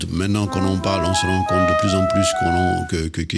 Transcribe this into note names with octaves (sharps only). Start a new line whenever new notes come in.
C4
E4
G#5
D#5
E5
F#5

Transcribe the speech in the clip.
Maintenant qu'on en parle, on se rend compte de plus en plus qu'on que, qu'il